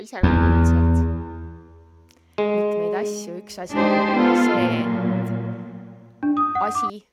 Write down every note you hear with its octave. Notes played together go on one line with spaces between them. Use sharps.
E2
G#3
G#3 D4 D#4 G4 G#4 C5
B3 F4 A4
A#2 F#3
D4
D#6
F#5
D6